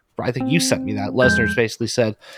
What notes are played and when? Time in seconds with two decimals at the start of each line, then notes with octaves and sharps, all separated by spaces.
0.40 C4
1.22 F2 G#3 G6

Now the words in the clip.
I think you sent me that. Lesnar's basically said,